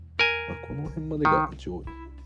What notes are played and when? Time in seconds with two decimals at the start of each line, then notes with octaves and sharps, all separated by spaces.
0.19 A#4 G#5
1.25 D#3